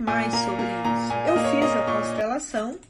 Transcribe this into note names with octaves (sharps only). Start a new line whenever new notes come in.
A#2 G#5
A#3 A#5
A#3
A#2 A#5
A#2 G#5
D#5
A#3
C#5
A#3 D#5
A#2 C#6